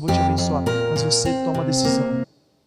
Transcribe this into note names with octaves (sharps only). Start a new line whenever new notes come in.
F2 G4
F2
A#2 A#4
A#2
C4
C3
A#3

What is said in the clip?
vou te abençoar. Mas você toma a decisão.